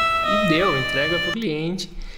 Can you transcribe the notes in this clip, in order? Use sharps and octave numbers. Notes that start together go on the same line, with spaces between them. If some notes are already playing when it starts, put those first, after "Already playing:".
Already playing: E5
D#5
D5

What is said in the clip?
e deu, entrega para o cliente.